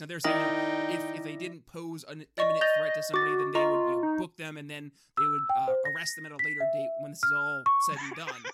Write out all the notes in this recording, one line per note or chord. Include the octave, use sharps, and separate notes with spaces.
D#3 D#4 E4 D5 G5 A#6
D5 D#5 C#6
D#5 G6 A6 F7
F#4 D6 A6
F4 D#5 A#5 C#6
D#4
E6
G5
C5
A#6
B6
E5
F6
C#6